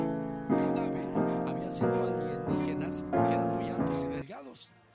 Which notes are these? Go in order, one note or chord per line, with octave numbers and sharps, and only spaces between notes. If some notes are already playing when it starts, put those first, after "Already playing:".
Already playing: C#3 E3 A3
C#3 F#3 A#3 D#4
C3 F3 A#3 D#4
B2 F#3 A#3
F2 D3 F#3
A#2 F3 A3 C#4 F4
E2 C#3 E3